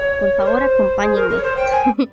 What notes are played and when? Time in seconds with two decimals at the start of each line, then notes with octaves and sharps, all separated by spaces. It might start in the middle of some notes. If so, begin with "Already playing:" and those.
Already playing: C#5
0.41 A#4
0.45 C5
1.01 G#4
1.15 A#4
1.30 A#4
1.37 C#5
1.43 C5
1.57 G5
1.71 G#5